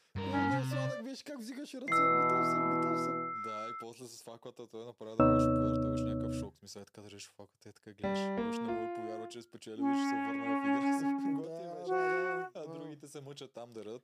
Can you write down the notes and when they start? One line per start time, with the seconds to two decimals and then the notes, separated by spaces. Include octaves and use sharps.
0.16 G2 A#4
0.31 C#4
0.52 C3
0.70 D5
1.88 B2 E3 E6 C7
5.19 D#2 C3 B3 D#4 C#5 E6
8.04 G3
8.37 A#3
8.68 F4
9.76 C#4
11.84 F#4